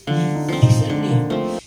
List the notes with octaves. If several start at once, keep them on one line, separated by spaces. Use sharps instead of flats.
D3 F4
D#4
F3 C4
D#4
D3 D4
A#3
F3 A3 C4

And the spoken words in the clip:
discernir que el